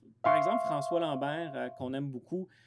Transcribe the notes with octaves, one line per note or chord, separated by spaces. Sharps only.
E5 F5 C6 C#6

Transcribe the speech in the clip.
par exemple, François Lambert, qu'on aime beaucoup,